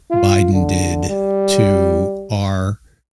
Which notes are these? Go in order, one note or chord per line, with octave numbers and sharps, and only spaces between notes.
F4
D3
G3